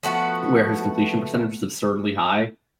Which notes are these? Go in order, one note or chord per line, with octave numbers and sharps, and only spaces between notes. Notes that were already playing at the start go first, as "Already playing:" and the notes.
F3 A3 B3 F#4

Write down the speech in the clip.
where his completion percentage was absurdly high,